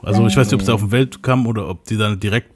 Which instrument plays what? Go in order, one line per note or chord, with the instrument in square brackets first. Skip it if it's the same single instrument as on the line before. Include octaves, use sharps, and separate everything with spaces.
[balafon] G3 F#5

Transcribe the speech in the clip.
Also ich weiß nicht, ob es auf die Welt kam oder ob die dann direkt,